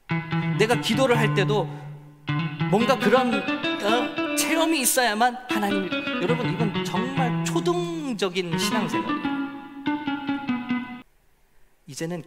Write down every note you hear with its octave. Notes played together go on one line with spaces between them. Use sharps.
E3
E3
E3
D3
D3
D3
D3
D3
E3
E3
G#3
B3
B3
C#4
D4
E4
E4
D4
E4
D4
E4
D4
C#4
C#4
B3
E3
D3
E3
F#3
F#3
E3
F#3
G#3
B3
A3
E4
D4
C#4
D4
C#4
C#4
B3
B3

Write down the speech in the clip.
내가 기도를 할 때도 뭔가 그런 어, 체험이 있어야만 하나님이 여러분 이건 정말 초등적인 신앙생활이에요. 이제는